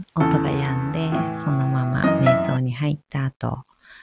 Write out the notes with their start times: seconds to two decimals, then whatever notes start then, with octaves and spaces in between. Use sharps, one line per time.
0.20 E2 C#3 E3 A4
1.12 A2 E3
2.03 F#2 E3 D#5
2.26 E5